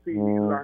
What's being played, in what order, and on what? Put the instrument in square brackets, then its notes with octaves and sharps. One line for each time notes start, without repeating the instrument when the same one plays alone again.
[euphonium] G#2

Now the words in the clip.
si la